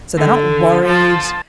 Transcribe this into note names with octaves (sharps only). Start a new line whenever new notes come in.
D3
F3 A5